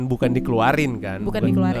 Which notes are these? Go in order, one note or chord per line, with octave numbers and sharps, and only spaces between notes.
F#3 C4 E4
A2 F#3 C4 G4